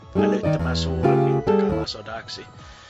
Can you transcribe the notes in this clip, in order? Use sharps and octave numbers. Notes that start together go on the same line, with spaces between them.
G3 A3 D#4 G#4
D#3 D#4 D5 D#5
E2
C#3 A3 F4 G4
G3 G#4 A4
D#2 E4